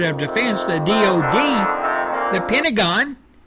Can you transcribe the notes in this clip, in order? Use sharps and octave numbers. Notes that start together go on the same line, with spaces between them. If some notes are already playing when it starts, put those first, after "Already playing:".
Already playing: F2 D#3
C3 C4
F2 C3 D#3 C4
D3 D4
D3 D4
C3 C4
F2 A#2 D3 F3 A#3